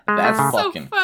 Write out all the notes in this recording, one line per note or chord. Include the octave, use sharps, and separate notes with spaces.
G#3
A3
C#3